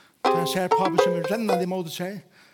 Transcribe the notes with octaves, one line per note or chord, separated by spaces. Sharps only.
C4 G4 G#4
A4 A#5
E4
G#4 B4 C5
C5
B4 F5